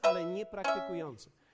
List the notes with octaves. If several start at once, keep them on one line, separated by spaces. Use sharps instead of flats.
B4 E5
C#4 E5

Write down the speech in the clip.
ale nie praktykujący.